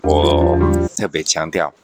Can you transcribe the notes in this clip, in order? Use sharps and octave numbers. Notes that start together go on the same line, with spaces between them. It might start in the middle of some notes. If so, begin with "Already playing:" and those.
E2 G3
F3
E2
F3
E2
G3